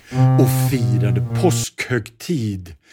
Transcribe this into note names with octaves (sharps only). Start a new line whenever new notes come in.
C3
B2
A#2